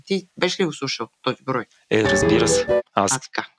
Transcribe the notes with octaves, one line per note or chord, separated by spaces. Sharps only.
D#1 C#5 A6
E3 E4 G#4
B4
A3 F#4 B4 D5